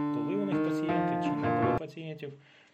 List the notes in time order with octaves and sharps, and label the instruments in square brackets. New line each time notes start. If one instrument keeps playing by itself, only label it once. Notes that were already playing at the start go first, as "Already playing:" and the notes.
Already playing: [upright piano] D3
D#3
F3
D3
A#2
B2